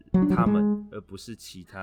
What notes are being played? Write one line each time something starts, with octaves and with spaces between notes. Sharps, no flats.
F#3
D4
F#3
F3
G#3